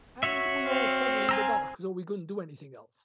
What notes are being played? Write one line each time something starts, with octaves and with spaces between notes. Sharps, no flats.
F#4 C#5 E5
C4 F5
G#5 A#5 E6